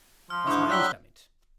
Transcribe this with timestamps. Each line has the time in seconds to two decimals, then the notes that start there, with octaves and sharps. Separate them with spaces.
0.30 F3 F6
0.47 G#2 D4 E4 C#6 D#6 F#6 G6
0.70 F#3 G3 E6 F#6 B6 G7